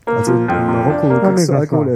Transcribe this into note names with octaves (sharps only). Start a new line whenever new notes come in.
A#3
F3
F2
C3
D4
A#3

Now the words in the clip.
Also in, in Marokko Ja, kriegst nee, du klar, Alkohol, klar.